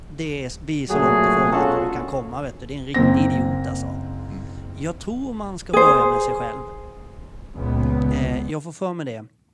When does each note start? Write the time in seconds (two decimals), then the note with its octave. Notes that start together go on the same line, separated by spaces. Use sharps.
0.89 A#2 F#3 A3 F#4 G#4
1.51 C#4 D4 F4 F#4 A4
2.94 F#1 A#3 C4 A#6
5.73 G#4 C5
7.54 C#2 A#2 B3